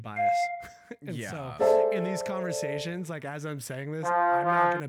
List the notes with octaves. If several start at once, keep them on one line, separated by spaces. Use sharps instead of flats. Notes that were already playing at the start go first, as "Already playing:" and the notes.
F5
G#4 A4 C5 D5 E5 A5
F3
F3